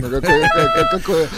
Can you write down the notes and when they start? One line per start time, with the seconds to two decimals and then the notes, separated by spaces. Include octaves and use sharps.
0.28 A5
0.36 A#5
0.43 G#5
0.50 E5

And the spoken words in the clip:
Ну, какой, какой,